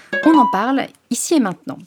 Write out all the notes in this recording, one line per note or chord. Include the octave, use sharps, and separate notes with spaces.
C#5
C5
B5